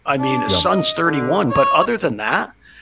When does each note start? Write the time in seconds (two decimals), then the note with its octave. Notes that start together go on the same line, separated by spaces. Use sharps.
0.20 D4
0.63 D#5
1.04 D3
1.50 C#5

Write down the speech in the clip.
I mean. Son's 31, but other than that,